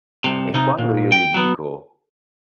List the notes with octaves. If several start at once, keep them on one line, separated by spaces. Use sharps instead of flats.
C2 C3
C3 D#4
A#2
G5
F#3 B3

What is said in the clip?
Okay. E quando io gli dico,